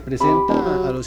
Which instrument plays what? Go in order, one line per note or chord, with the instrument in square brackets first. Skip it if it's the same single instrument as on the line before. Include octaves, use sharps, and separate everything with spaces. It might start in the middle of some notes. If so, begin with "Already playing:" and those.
[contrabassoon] C3 [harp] G4 B5
[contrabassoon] D#1
F#3